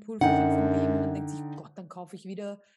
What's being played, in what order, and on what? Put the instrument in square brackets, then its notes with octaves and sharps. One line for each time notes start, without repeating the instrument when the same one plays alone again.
[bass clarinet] F#2 [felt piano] D3 D#4 G5 [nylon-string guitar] F#5